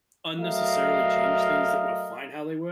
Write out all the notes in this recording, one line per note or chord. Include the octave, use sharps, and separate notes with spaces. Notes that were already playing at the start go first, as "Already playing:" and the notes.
F#3 A3 A#4 D#5 F5